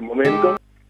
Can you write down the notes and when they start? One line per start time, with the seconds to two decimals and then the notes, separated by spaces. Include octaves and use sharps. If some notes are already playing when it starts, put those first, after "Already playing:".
0.25 G#3 G4 A4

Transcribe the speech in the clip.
momento.